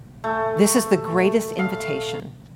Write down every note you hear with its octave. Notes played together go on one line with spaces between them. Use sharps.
A3
F5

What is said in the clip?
This is the greatest invitation